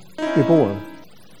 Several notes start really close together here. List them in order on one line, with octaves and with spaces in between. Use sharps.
D#4 E4 C#4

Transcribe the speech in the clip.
ved bordet,